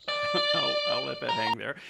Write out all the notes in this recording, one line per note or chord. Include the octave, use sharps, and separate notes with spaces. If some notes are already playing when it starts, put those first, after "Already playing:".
D5
A#4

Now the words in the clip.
I'll I'll let that hang there.